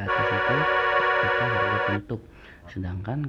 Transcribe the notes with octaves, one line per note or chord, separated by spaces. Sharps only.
F#4 A#4 B4 C#5 D5
F2